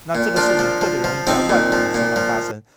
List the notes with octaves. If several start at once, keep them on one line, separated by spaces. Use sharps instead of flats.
A#2
F3 D4 F4
F3
F3
F3
F3 C4 D#4
A#2
F3
A#2
F3